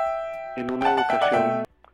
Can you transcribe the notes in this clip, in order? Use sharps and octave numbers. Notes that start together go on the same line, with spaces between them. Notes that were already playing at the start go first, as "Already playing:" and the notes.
Already playing: E5 G5
G5
F#5 A5
F#5 A5
E5 G5
D5 F#5
B2 A3 E5 G5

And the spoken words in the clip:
en una educación